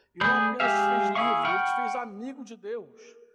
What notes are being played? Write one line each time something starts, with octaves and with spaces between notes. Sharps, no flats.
A3 G#4 D5 B5 G6
G#3 G4 G#4 E5 F5
E4 G#4 E5 F5 C#6
F#5 G5 B5 C#6 F6